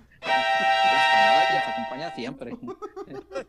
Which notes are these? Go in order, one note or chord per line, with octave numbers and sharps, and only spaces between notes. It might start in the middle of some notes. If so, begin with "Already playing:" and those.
E5 G5 A#5